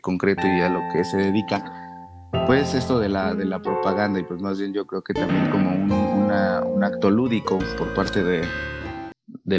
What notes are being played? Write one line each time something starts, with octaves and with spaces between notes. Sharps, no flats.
F2 G5 A5 A#6
F1 F3 G4 E5 D#6 F7
G#3
F#4 A4 C5
F3 D4 A4
D#3 A3 B3 D#4
F2 F3 A#3 C5 G5 G#5
C#3 B5
A#4 C#5
A1 C5 D#6 F#6
D2 A2
D4 E4 G5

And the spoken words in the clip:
concreto y a lo que se dedica, pues esto de la, de la propaganda y pues más bien yo creo que también como un, una, un acto lúdico por parte de, de